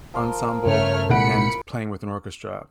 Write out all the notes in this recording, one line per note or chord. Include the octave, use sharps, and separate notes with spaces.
F3 A#4 C6
G2 C#3 A3 C#4 C#5 F6
C2 A#2 G#3 F#5 B5 C#7 D7